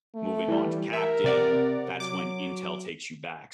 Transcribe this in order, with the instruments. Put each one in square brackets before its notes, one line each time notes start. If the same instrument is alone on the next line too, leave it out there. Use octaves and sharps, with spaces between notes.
[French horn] A3
[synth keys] E3 G3
[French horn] A#4 [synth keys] E5
[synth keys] C3 D5 F#5
[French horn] F#3 [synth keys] D6